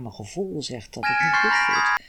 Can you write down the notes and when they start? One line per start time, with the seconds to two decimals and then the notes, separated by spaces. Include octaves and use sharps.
1.03 G#5 F6 G#6 A#6 D7 E7
1.20 F6 A6 B6 C#7
1.33 C6 C#6 F6 G6 A6 C7
1.51 A#5 B5 A#6 B6 D7
1.71 D#6 G#6 B6